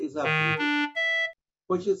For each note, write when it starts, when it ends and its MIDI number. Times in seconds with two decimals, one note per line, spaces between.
0.24 0.54 51
0.58 0.84 62
0.96 1.25 76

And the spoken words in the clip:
и заповедей. Хочет